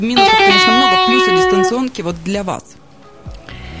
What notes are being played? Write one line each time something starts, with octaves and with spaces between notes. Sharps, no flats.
G4
A4
G4
F#4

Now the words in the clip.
минусов, конечно, много, плюсы дистанционки вот для вас.